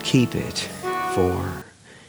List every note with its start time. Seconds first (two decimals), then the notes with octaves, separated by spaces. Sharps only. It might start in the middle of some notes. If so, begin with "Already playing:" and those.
Already playing: E3 A3 D4 F#4 A4
0.35 F#2 C#3 G#3
0.84 E3 B3 E4 F#4 B4 D5
1.32 F#2 C#3 F#3